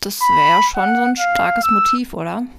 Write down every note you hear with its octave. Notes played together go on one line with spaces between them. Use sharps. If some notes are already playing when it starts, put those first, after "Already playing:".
B5
F#5
F5
E6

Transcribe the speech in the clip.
Das wäre schon so ein starkes Motiv, oder?